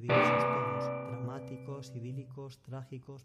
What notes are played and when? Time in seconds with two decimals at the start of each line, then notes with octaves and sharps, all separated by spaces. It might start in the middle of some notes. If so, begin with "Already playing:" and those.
0.09 C3 G4 B4 D5